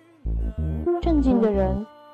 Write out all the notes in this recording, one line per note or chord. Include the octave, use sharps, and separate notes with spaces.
A1
D#2
F4
A#1
G3
C2